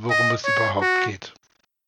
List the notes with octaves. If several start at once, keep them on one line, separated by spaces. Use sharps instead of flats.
D#5
C#5
F#4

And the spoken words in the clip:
worum es überhaupt geht.